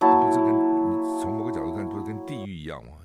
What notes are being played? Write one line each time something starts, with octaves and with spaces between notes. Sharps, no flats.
F#3 A#3 E4 A5